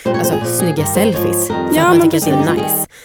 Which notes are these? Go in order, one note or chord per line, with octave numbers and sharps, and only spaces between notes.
A#2 G3 C5
C#5
C5
G#4
A#2 F3
G#4
G2 D#3 G3 A#4
C5
G#2 F3 C#5
F2 D#3 G3 A#4
G2 D#3 G3
G2 D#3 G3 G#4
G4
D#4
F4
D#3 G3 G#4